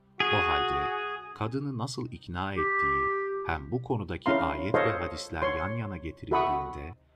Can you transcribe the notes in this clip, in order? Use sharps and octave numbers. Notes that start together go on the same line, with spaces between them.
F#4 G#4
G4
C#4 E4 F5 A#5 C6
A4 C5 C#5 D#5 F5 C6
C#5 C6
F#4 A4 E5 B5 C#6 D#6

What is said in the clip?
O halde kadını nasıl ikna ettiği hem bu konudaki ayet ve hadisler yan yana getirildiğinde